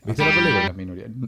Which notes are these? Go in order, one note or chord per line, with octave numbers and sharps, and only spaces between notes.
G3